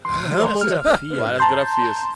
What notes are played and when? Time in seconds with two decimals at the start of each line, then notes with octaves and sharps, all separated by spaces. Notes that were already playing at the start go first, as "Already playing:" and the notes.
0.05 C6
0.61 F6
1.39 A5 A#5 C6 G6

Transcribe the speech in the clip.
Ramografia. Várias grafias.